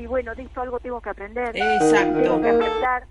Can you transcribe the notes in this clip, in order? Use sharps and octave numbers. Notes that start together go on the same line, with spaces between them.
F#5
D#3
F4
D#3
D#4
A#3
A4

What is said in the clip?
y bueno, de esto algo tengo que aprender y tengo que aceptar